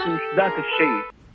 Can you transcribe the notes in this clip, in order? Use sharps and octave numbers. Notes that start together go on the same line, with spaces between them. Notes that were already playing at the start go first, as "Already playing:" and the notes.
Already playing: G4 A4
A3 D4 F4 G#4 A#4
A4 B4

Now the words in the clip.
مش ذاك الشيء.